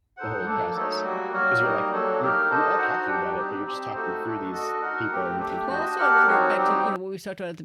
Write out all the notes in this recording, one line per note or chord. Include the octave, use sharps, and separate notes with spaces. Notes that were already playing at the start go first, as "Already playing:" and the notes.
D#4 A4 C5 F#5
A#3 D4 A4
F#3 A3 D#4 A4
G3 A#3 F#4
F#3 A#3 F#4 A#4
G3 A#3 D#4
F#3 A#3 D4 A4
A#3 D#4 G4 A#4
D4 A4 C5 D#5
D#4 F#4 C5 F#5
G3 D4 G4
C4 D#4 G4
C4 G4 C5
A3 D#4 F#4 A4
A3 D4 A4
D4 F#4 A4 D#5
D#4 F#4 A#4 F#5
A3 C4 G4
A3 D4 G4
D4 F#4 C5 D#5
D4 G4 A#4 F#5
F#3 C4 D#4 F#4
G3 C4 D#4 G4